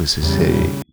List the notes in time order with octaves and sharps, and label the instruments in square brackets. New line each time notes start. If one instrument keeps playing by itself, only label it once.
[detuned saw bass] E2 [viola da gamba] C#3 [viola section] G3